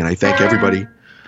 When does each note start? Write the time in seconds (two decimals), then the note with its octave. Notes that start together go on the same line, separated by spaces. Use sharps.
0.25 C#4
0.31 C5
0.38 C#4
0.45 E4
0.52 A#3